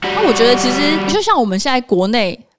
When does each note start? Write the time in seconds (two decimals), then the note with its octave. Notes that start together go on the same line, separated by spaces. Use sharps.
0.04 G3 F#4